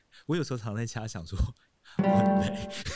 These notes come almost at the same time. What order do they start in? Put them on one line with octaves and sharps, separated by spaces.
F#3 G3 F4 A3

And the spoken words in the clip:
我有时候常在家想说我很累，